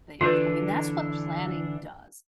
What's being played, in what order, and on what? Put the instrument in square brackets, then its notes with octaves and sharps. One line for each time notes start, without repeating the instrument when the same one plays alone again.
[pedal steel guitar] D3 E3 D4 [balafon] F4 B4